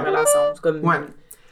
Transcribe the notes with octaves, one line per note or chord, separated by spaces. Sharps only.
G4
A#4
D5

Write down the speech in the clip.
en relation. Comme. Ouais.